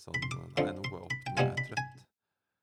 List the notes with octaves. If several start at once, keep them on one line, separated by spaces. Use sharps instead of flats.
B5
C6
D6
F2 D3 F3 C6
C6
B5
G5
B2 G3 B3 F4 G#5
B5
G#5